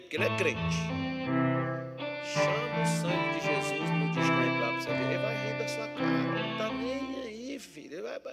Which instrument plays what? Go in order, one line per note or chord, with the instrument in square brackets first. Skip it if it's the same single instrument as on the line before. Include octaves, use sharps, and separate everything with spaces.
[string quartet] A2 [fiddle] A3
[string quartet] E2 [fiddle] A3
[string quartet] G2 [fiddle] C4
[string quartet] C3 E3
[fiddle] D4
[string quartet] D3 G3
E3 A3
[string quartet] D3 G3 [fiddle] E4
[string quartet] D3 G3 [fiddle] G4
[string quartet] E3 A3
[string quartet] C3 E3 [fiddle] E4
[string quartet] C3 [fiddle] D4
[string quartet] C3
[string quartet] C3 E3 [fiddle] C4
[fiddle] A3
C4